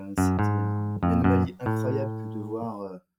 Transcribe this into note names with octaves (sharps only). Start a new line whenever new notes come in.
F#2
G#2
F2
F#2
A2